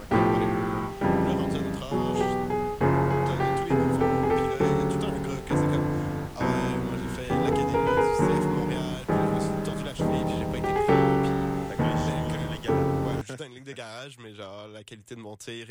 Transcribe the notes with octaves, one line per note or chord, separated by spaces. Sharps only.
B1 A2 F3 G4
F2 C#3 E3 G3
E2 B2 F#3 G#4
G#4
G4
G#4
F#1 F#2 C#3 F3 G#4
G#4
G4
F1 E2 C3 G#4
G4 A4
G#4
G4 A4
D2 C#3 F#3 G4 A4
G1 F2 D3
C2 B2 F#3
F1 E2 C#3 G4
A4
G#4
G#4 A#4
B4
G#4 A#4
D#2 D3 F#3
A1 G#2 D#3 G3
E1 D#2 D#3 G3
G4
G#4
C#2 C#3 F#3 G4 A4
E1 D#2 D#3
F#1 F2 C#3 G4 A4